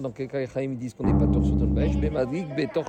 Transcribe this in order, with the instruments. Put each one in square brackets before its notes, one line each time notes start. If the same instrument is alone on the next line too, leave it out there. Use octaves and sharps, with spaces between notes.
[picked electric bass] C#2 G2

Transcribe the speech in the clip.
dans quel cas les disent qu'on n'est pas tour sur ton bêche Bemadrik betor